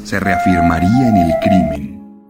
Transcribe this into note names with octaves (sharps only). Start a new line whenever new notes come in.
F5
G5
E5
F5
E5
F5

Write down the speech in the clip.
se reafirmaría en el crimen,